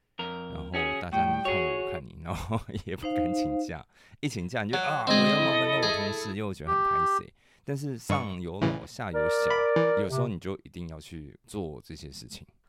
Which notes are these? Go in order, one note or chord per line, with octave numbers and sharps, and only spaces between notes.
F2 A#4
C#4 F#4 G#4
A2 G3 G5
F#4 G#4 C#5
D#4 C5 F5
F#3
D3 G#3 C4 G#4 D#5
E4 A4
G#4
G4
G2 C#6
A2 C#3 E3
A#4 D5
B5
E3
C3